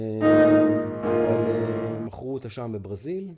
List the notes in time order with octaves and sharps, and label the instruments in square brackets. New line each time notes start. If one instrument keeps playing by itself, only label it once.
[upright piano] A#1 G#2 D#3 A#3 F4 [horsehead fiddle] D#4
[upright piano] A#1 G#2 D#3 A#3 F4